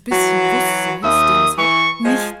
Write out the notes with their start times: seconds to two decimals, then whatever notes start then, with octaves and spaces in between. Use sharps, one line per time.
0.11 E3 F#3 F#4
1.04 D#2 E5 D#6
1.58 E3 C#6
2.05 F3 G#3 G#5